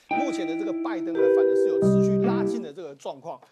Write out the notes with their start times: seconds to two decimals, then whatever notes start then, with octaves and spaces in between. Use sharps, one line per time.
0.11 D#4 E4 G5
1.15 G4 A#4 B4
1.82 C2 G3 D#5
2.24 A#3 E4